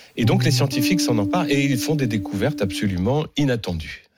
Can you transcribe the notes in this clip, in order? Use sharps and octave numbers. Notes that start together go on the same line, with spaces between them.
B2 C4
D4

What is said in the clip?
Et donc les scientifiques s'en emparent et ils font des découvertes absolument inattendues.